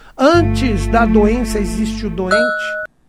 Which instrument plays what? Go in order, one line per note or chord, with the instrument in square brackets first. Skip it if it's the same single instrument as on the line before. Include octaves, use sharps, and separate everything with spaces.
[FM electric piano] G1 F4 [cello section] A3
[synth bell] D#5 E6 [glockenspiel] F#6